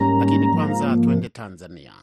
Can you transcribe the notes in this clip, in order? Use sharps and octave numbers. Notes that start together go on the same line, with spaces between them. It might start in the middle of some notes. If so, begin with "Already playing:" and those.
Already playing: G#2 G3 A#3 C#4 A#5
G#2 F3 A#3